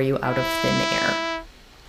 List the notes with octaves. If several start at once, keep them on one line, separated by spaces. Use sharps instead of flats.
E4